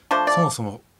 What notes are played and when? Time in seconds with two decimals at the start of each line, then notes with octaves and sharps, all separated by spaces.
0.11 F3 A3 D4 C5
0.27 D5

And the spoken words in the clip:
そもそも